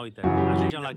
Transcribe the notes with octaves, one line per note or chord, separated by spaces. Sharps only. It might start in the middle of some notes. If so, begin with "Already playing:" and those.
F#2 C#3 E3 F#4
G4